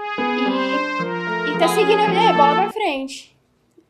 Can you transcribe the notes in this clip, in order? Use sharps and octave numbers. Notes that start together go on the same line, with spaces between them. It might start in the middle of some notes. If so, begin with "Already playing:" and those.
Already playing: G#4
B3
G3 C5
D4
F3 A#4
A3
F3 G#4
C#4
F3 A4
A#3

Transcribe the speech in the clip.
E e tá bola seguindo a vida, é, bola pra frente.